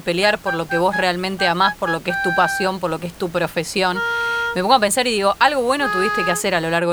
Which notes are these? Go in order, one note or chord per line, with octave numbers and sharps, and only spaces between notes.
G#5
G5
G5
G#5
G5
G#5
G#5
G5
A#4
G#4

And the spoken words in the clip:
pelear por lo que vos realmente amás, por lo que es tu pasión, por lo que es tu profesión, me pongo a pensar y digo, algo bueno tuviste que hacer a lo largo